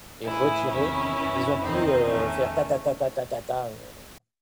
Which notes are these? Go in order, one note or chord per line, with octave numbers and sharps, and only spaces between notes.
A2 E3 E4 G#4
E2 C3 D#3 C#4 E4
F#2 E3
E2 C3 D#3 C4 D#4
E2 D#3 A3 C#4